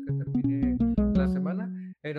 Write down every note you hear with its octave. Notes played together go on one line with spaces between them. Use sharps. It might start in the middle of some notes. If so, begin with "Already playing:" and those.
Already playing: C#4
C#3
C#3
B3
B2 C#4
B1 B3
B1 A#3
B1 G#3
C#2 F#3